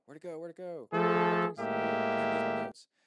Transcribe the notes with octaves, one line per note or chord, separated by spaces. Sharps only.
F3 A3 G#4 A4
A2 G#3 A#3 G4 E5